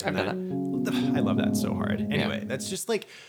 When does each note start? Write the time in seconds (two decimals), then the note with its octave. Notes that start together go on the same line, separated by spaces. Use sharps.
0.07 F#3
0.29 F#3
0.50 C#3
0.72 B2
0.93 B2
1.02 C#3
1.07 B2
1.15 G#2
1.22 A2
1.37 G#2
1.58 F#2
1.79 G#2
1.89 A2
1.98 G#2